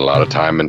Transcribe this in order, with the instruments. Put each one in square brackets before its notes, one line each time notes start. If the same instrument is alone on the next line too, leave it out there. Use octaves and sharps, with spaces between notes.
[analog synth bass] C3